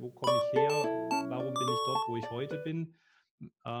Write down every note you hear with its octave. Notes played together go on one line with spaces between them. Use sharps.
B5
D5 C#6
A4
A5
E4
C#4 A5
D5
D6
A4 C#6
A5
D5
B4